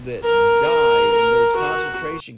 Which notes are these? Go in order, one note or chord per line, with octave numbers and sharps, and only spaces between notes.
A#4
A#4
A#4
F#4